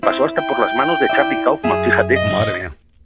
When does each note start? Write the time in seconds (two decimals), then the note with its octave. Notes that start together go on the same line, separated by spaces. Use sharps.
0.03 C4 E4
0.37 G5
1.10 E4 D5 E5
1.64 F#2 G#4 E5
2.16 D#5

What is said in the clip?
pasó hasta por las manos de Charlie Kaufman, fíjate. Madre mía